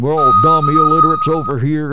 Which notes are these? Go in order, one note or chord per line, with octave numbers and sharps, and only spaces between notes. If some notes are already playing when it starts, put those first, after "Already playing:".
D#6